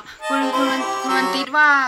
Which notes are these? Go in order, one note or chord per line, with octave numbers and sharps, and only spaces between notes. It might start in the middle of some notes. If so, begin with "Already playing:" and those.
D#5 A5
G#3 C4
E4 C5
G4
F#3 E6